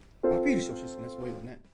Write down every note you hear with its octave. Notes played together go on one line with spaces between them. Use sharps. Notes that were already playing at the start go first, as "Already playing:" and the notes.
C4 F4 A4 C5